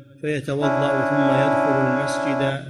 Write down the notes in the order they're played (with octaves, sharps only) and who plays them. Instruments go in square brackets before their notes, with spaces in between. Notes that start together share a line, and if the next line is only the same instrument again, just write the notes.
[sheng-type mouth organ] C#4 D4 E4